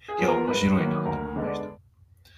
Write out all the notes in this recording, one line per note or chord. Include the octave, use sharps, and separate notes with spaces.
G#4
F3 B3
A#4
G#2 B4
D#3 F#3 A#3
D2 A#4
D3 G#3 B3
D5